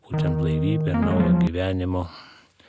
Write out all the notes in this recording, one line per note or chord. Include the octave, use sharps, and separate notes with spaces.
D#3
A#3
G#3
F#3
F3